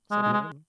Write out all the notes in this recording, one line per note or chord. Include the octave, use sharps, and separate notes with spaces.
G#3
G#3
G#3